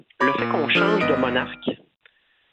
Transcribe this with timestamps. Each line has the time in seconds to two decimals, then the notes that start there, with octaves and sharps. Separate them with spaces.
0.20 C#5 B5 D6
0.38 A#2
0.75 F3 D4 A4 F6
1.01 G#1 B3 B4 D#5 D7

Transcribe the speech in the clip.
le fait qu'on change de monarque